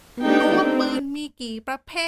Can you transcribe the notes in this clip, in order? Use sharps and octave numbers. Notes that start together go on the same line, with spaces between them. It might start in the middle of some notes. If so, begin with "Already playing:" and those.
A3 B3 D4 D#4 G4 G5
C4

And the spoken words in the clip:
อืมรู้ว่าปืนมีกี่ประเภ